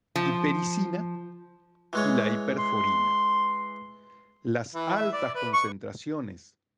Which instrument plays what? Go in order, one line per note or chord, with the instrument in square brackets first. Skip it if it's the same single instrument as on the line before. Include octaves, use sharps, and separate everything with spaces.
[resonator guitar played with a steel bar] F3
[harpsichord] E3 G#3 C#5
[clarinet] C6
[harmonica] E3
E5
D5
B4
C#6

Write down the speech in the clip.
hipericina y la hiperforina. Las altas concentraciones